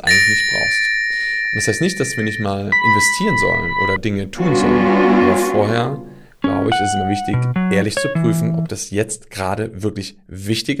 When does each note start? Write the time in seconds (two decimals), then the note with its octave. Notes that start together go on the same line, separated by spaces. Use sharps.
0.07 A6 A#6 D7
2.72 B5
4.38 G3 B3 C#4 D4 F4 F#4
6.44 C#4
6.72 F#5
7.33 B2
7.56 F#3
7.97 C#5
8.15 E3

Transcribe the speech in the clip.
eigentlich nicht brauchst. Und das heißt nicht, dass wir nicht mal investieren sollen oder Dinge tun sollen. Aber vorher, glaube ich, ist es immer wichtig, ehrlich zu prüfen, ob das jetzt gerade wirklich wichtig